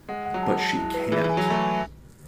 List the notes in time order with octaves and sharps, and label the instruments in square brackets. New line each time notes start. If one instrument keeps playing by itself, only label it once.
[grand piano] G#3 [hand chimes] F#5
[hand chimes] F#5
[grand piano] F#3
[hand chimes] A5
A5
E4
B4
[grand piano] E3 [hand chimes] G#4
[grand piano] E3
[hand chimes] G#5
[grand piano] F#3
[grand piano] A3 [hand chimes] G#5
[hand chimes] G#5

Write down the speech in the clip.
but she can't.